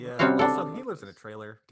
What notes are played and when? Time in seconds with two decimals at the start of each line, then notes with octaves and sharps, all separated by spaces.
0.19 C3 G3 C4 C#4 F#4 F5
0.39 D4 A4